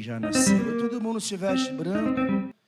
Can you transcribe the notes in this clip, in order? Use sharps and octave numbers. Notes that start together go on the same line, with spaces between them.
D#4
C4
G3
A#3
C4
D#4
C4
C4
G3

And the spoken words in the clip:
já nasceu. Aí todo mundo se veste branco,